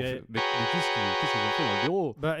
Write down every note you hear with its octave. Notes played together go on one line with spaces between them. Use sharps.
F#4 G#4 B4 C#5 G5 A#5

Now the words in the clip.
a- Mais, mais qu'est-ce qu'ils ont fait dans le bureau? Bah,